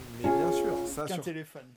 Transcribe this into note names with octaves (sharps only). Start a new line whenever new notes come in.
C#4 F4 G#4